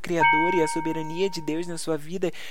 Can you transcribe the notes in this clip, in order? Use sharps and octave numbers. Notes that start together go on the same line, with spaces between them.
A#5 G6 C#7 F#7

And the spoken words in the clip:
Criador e a soberania de Deus na sua vida,